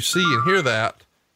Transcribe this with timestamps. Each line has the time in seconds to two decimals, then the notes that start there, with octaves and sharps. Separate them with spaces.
0.13 F6
0.25 D6
0.37 E6
0.49 C7